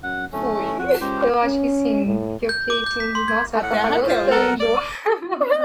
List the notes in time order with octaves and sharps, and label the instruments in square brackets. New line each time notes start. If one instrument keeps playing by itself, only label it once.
[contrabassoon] F#2 [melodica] F#5
[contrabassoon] D1 [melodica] A3 C#4
[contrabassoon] A1
[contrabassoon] F2 [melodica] F#4
[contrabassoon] C#2 [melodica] G4 C5
[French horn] C#4
A2
[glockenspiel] G6
D6
G6
B6
C6
G#6
[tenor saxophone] A2 [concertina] F#5
[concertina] F4 C5
[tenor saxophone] A4 [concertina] A#4 F#5
[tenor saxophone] D5 [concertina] D6